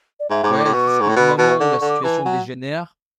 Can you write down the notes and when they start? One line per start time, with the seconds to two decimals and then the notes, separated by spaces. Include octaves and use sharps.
0.20 D5
0.30 G#2 E5
0.43 G#2 D6
0.52 A2
0.59 D6
0.65 A2
0.73 B2 C#6
0.87 D6
1.00 G#2 C#6
1.09 A2
1.16 B2 B5
1.27 B5
1.38 B2 A5
1.49 C#6
1.60 D3 D6
1.74 C#6
1.82 D3
1.89 D6
2.04 E3 A5
2.18 G#5
2.25 F#3